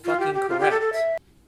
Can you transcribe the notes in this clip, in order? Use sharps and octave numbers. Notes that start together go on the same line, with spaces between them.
F4
G4
G4
F4
G4
A4
A4
E5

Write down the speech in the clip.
fucking correct.